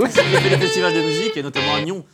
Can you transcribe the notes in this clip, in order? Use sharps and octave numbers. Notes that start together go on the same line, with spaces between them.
C#3 F4
A4
G#4 C5